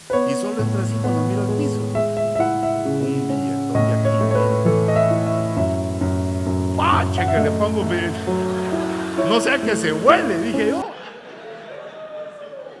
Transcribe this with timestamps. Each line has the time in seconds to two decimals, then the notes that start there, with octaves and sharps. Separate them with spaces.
0.10 B4
0.13 B3 C#5
0.59 A2
1.04 B3
1.49 G#3
1.95 G#3 E5
2.17 E5
2.35 E5
2.39 E4 F#5
2.63 E5
2.85 C#3
3.30 C#4
3.75 A2 D#5
4.05 C#5
4.21 A3
4.31 C#5
4.35 B4
4.65 E3 A4
4.88 D#5
4.96 E5
5.10 E4
5.26 E5
5.56 F#2 E5
6.01 F#2
6.46 F#2
6.92 F#2
7.18 F#5
7.28 E5
7.37 A3 D#5
7.82 A3
8.27 F#3
8.72 E4
9.18 E4 C#5
9.63 A3
10.09 E4
10.54 C#4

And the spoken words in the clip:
Y solo entra así cuando miro el piso. Un billetón de a 500 pesos. ¡Pache que le pongo! No sea que se huele, dije yo.